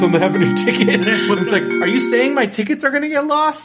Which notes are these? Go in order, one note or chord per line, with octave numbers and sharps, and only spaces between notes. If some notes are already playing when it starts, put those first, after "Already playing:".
Already playing: G3 D4 F4
G3 A#3 F4
A#3 F4 G4
G4
A#3 F4